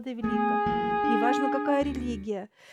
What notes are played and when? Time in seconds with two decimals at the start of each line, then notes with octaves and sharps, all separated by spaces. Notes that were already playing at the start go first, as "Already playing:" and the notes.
0.24 A3 B3 G#4
0.66 A1 F#3 A#3
1.04 D4
1.81 D2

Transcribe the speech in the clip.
до велика. Неважно, какая религия,